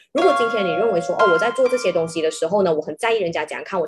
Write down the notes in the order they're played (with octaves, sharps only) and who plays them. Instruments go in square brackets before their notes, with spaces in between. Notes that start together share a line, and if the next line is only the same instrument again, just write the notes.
[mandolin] C#5 F5
C6 F6
D6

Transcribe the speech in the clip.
如果今天你认为说，哦，我在做这些东西的时候呢，我很在意人家怎样看我。